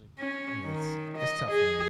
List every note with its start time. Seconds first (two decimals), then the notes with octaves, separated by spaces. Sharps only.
0.19 C#4
0.64 D#3
1.18 D#5
1.51 G#4